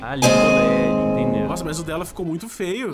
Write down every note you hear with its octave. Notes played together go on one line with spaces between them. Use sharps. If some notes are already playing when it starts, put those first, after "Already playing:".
D#2 G#3 C4 G#4 G#5